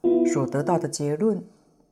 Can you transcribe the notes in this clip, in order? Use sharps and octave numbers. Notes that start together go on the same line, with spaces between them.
B3 E4 F4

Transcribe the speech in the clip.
所得到的结论，